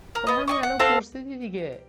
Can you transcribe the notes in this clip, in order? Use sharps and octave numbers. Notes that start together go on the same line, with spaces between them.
A#4
B3 D#5
D#5 G#5 C#6
F#5
C4 A4 F5 F#5